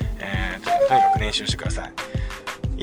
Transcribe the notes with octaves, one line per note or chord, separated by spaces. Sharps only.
F5
C#5
G5